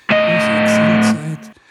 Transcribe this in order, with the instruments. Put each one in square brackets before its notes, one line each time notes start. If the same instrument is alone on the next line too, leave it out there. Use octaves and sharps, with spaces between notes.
[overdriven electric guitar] A2 D#5